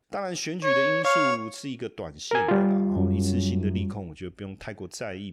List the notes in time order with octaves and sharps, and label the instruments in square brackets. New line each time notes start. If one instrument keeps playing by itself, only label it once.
[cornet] C#5
[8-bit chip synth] C#5 C#6 [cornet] F5
[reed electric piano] A#4 G#5
G3 F4
[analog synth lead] F#2